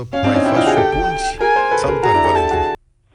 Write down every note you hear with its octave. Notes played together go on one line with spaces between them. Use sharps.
C#4 F5
C4 D4
C#4 D#4
D4 E4 G5
D#4 F4
F#4 G#4
G4 A4
G#4 A#4 G#5
A#4 C5
A4 B4
G#4 A#4
F#4 G#4 A#5
D4 E4
G4 A4
G4 A4 A5
F#4 G#4